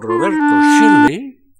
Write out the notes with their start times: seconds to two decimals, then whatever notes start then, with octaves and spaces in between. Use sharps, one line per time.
0.09 F4
0.19 E4
0.30 D#4
0.40 D4